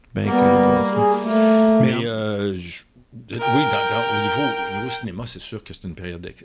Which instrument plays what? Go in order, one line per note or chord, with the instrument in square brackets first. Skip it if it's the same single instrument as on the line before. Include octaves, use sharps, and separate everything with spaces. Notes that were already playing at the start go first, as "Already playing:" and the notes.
[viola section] G3 A#3 [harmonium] B3
[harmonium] G#4
[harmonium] A3 [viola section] A#3
[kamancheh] A#4 G5